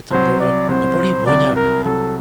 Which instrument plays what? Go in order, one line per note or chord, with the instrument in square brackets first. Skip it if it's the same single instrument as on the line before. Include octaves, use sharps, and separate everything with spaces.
[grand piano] C2 C3 F#3 [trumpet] C5
[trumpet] D5
[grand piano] C2 C3 F#3 [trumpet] C5
[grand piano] C2 C3 F#3 [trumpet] D5
[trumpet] A#4
[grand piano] C2 C3 F#3 [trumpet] A4